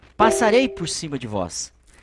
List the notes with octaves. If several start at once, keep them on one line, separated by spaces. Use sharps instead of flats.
F4 G4 B4 D#5 E5 G5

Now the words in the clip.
passarei por cima de vós.